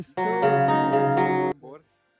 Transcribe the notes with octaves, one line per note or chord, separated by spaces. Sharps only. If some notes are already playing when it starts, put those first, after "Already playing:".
F#3
C#3
D#4
C#3
F#3